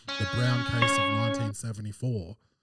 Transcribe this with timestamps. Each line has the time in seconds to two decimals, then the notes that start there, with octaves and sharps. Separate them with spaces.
0.08 C#4
0.82 C#5